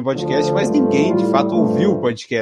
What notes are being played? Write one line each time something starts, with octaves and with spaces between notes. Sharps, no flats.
D2 D3 F3
G2 F3 A3
A2 G3 F4
G2 F3 A3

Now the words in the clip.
um podcast, mas ninguém de fato ouviu o podcast.